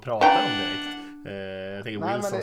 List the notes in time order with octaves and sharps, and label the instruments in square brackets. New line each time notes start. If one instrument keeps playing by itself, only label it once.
[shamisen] E3 G5 A#5 [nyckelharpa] D4 F#5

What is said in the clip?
pratar om direkt. Eh, jag tänker Nej, Wilsons det...